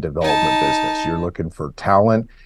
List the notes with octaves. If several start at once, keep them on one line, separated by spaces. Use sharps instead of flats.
D#4 A5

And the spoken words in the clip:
development business. You're looking for talent